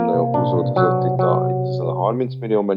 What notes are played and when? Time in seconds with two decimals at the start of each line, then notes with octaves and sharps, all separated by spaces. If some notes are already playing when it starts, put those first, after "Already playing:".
Already playing: A#3
0.13 C3
0.34 A#2 D4
0.56 B2
0.76 C3 F#3
1.19 F#3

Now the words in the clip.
nagyon húzódozott itt, a, itt ezen a 30 millióban,